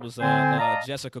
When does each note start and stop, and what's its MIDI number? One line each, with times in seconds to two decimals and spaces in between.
0.21 0.56 50
0.21 0.56 60
0.21 0.56 72
0.21 0.56 80
0.58 0.80 74
0.58 0.80 75
0.58 0.80 77
0.58 0.80 81
0.58 0.80 82